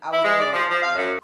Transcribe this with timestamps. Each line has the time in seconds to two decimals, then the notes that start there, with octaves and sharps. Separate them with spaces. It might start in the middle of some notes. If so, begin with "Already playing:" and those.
0.12 E4
0.24 G#3
0.40 D5
0.53 F3
0.69 F3
0.82 F5
0.95 F#2